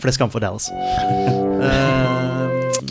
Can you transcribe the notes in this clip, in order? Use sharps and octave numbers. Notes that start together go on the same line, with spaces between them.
F#1 F#5
G2
D3
F2 C6
C5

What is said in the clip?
Flest kamper for Dallas. Uh,